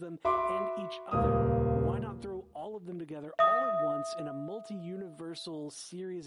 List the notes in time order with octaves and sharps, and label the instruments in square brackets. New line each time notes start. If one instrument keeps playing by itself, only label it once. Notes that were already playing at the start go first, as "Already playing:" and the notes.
[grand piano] F#4 E5 B5 C6 D6
D#1 C#2 A#3 D#6
[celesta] E5 D#6